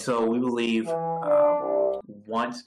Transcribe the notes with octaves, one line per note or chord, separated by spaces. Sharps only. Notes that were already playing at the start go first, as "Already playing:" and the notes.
E3
D4
C2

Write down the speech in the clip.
so we believe um, once